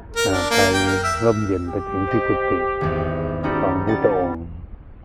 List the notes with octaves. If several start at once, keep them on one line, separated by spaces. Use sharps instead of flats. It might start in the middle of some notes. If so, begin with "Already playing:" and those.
A#4
D4
A#3
G5
A#4
E5
G4
C5 D#5
G#1 E2
G3 C#4 D#4 F#4
G3 D#5 F#5 A6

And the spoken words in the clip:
ไปร่มเย็นไปถึงที่กุฏิของพุทธองค์